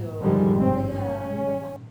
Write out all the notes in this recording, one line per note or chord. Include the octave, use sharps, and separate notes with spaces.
F2 G#2 D3 D#3 G3 G#3
G#1 G2 C4
C#4